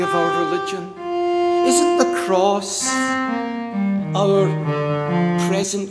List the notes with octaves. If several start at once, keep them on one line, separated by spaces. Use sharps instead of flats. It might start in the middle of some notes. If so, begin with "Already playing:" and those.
Already playing: G4
F4
C4
A#3
G3
D#3
D#3
D3
F3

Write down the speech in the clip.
of our religion? Isn't the cross our present